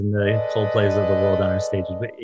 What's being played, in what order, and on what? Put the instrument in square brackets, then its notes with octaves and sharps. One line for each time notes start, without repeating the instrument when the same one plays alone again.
[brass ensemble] G#3 A4 B4 D5 D#5